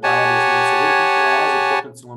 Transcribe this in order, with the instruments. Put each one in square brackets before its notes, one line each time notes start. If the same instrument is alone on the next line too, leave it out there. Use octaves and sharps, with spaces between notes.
[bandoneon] G4 C#5 F#5 G#5 A5